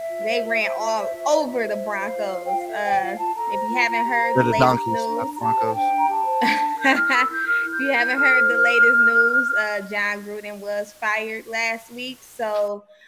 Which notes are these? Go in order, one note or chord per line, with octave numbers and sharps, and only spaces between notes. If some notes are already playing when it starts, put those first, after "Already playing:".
Already playing: E5
F4
C5
F4
C5
F4
C5
F4
C5 E5
D5
F4 E5
C5
F4
C5 F5
F4
C5
G5
F4
F5
A4 E5
C5 G5
F4 F5
F4 A5
A4 A#5
C5
F4
F4
G4
C5
D4
D4
G4
C5
D4
D4
A#5
G4 A5
C5
A5
D4 G5
D4
A#5
G4 A5
C5
D4
D4
A#4 G6
E4 F6
A#4 E6
E4 G6
A#4 F6
E4
G6
A#4
G6
E4
A4 F6
C5
E4